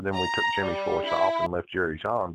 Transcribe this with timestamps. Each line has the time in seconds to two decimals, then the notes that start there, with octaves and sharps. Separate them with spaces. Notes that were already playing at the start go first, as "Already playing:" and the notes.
0.13 A#5
0.62 G3
1.05 E4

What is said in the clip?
Then we took Jimmy's voice off and left Jerry's on.